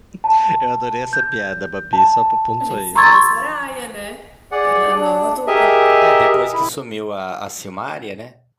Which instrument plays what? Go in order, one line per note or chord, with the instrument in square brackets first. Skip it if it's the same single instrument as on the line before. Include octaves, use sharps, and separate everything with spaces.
[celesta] A5
G6
A5
[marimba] A#5 C6 C#6 E6 G#6 A6
[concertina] G#4 D5 F#5
D4
G4 G#4 A#4 D#5 E5
E4